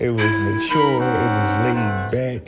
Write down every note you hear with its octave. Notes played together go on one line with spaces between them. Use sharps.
E4
D#4 A#4 B5
C4 C#4 F#5
A3 C4 F#5